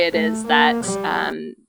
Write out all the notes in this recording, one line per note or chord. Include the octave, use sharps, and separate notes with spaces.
A3
A#3
G3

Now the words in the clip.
it is that um,